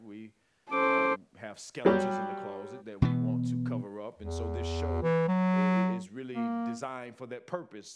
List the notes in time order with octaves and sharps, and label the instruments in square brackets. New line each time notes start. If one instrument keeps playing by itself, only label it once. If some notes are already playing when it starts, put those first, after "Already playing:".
[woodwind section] C#4 D6 [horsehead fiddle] A4 C5
[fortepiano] F#3 G3 G4
[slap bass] B2 E3 B3
[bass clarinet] E2
E3
F#3
A#3